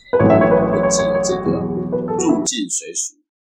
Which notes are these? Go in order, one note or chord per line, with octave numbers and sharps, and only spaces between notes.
B4
A1 A2 F#3 C#5
E5
C#5
B4
C#5
C#5
C#5
C#5
C#5
F#4
E2 B2 F#3
F#4
B4
A4
F#4
E4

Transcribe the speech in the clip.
入门问忌要记得，入境随俗，